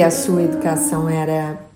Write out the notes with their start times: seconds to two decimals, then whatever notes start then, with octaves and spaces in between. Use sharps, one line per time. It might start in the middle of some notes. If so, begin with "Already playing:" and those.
Already playing: C4
0.13 C#4
0.36 D#4
0.57 D4